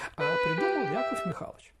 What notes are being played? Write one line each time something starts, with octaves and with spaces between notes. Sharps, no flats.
B4
G4
E5